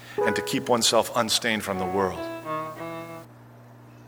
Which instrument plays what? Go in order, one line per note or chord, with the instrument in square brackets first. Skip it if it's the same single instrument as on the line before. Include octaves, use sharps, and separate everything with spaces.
[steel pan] G#4 B4
[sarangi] F#3
E4
D#3
E3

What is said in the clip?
and to keep oneself unstained from the world.